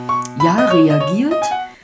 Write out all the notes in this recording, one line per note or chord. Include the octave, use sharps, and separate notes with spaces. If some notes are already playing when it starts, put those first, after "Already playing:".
Already playing: B2
C#6
B5
D#5
C#5
D#5
C#5
D#5
G#5
F#5